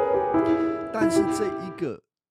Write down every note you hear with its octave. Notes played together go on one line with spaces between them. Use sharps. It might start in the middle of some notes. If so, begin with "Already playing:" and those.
Already playing: G#4 A#4 B4 C#5
G4
E4
E4
G4